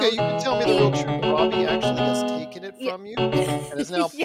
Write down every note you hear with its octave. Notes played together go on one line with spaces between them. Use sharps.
E3 G#3
G#3
F#3
C#3 E3
D3
D3
F#3 A3
F#3 A3
F#3 A3
F#3 A3
G#3 B3
G#3 B3
F#3 A3
D3 F#3
D3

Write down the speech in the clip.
know, you can tell me the, the- real truth. Robbie actually has taken it Yeah. from you and is now Yeah.